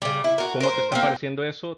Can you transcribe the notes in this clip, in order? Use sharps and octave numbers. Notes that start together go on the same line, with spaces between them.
C#3 G3
E4
F#4 A#4
A#4 C5
A#3 C4 G4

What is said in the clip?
¿Cómo te está pareciendo eso?